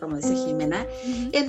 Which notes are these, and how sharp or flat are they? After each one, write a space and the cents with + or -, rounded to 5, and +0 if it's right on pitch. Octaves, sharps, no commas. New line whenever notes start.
C4 -30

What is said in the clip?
como dice Jimena, en